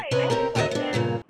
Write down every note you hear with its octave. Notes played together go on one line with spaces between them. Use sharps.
C3 C#4 B4 D#5 G#5
C4 C#4 G4 A#4
D#2 D3 F#3 B3 D#5 E5
B3 D4
G2 A#2 C#3 A#3